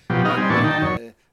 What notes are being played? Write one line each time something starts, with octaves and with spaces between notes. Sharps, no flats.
B2 F3 F#3 G4
B3 D#4 D#5 F6
G3 C4 G#5
A#2 E3 B3 D4 A5 C#6
D#3 D#4 G5 A5
F#2 C#5